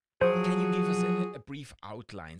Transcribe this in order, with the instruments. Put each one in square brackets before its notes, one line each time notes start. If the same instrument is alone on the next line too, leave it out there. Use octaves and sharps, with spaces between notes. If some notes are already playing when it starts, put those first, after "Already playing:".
[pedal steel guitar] F3 F#3 [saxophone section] F#4 G#4 [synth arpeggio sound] C5